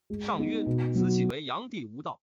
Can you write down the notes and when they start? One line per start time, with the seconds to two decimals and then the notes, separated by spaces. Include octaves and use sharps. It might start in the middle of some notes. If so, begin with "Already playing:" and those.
0.10 G#3
0.38 B3 D#4
0.66 B2
0.95 F#3 B3 F#4